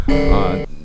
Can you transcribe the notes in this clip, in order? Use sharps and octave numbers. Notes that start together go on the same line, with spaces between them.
D#2 D3 G3 C#4